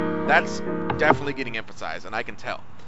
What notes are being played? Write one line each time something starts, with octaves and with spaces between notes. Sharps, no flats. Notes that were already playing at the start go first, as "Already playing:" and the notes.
Already playing: G#2 F3 A#3 D#4
G#2
F3 A#3 D#4
C3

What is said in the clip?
that's definitely getting emphasized, and I can tell.